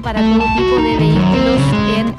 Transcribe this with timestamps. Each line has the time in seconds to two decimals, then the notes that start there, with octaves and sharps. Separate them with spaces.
0.17 A3
0.41 A5
0.58 F#4
0.78 D#4
0.99 D#3
1.15 F#2
1.34 C4
1.58 C#3
1.72 G#3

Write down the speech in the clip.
para todo tipo de vehículos en